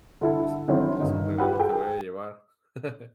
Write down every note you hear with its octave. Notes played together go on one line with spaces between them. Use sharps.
D3 E4 A4
D3 D#3 F#3 C4 C#4 E4
G2 D#3 D#4
F4 G4 B4 F#5
G#4 A4 G5